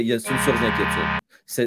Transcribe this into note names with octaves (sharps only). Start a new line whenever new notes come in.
D#2 C#3 F3 G#3 G5